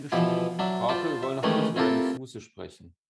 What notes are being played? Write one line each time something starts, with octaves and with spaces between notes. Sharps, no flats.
B2 E3 F3 E4 G4
F#3 D4 E5
F4 C5 D5 A5 B5
E5
D#3 E3 G#3 A3 C#4 G4
C4 E4 F4 G4 A4 A#4